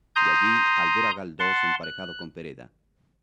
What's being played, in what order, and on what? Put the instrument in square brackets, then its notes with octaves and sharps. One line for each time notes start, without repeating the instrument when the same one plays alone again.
[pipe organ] A#5 C6 D#6 G6
F#5 A5 C6
F#6